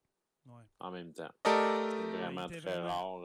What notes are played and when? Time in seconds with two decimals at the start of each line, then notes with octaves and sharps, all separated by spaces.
1.45 A3 G4 A4 A#4 D5 D#5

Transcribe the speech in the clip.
Ouais. en même temps. Vraiment Ben, était très vraiment- rare.